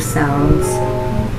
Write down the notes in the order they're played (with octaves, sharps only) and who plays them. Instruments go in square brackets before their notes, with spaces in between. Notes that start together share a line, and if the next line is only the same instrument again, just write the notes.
[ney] A#4 [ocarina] E6
[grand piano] F#3 D#5 [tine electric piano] F#4
[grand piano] G#4 [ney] D#5 [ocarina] A5
[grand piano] C5
A2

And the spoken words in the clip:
sounds.